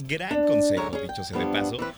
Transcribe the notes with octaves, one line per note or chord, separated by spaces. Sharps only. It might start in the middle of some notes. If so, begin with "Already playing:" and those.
D4
F#2 D3 G#3 C#5 A#5
C#4 G#4
G5
G2 F3 B3 D4
E3 C4 B4